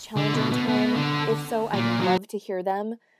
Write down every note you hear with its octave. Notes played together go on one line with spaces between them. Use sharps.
D3
B2
B2
B2
D3
A#2
F#3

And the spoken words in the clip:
challenging time? If so, I'd love to hear them.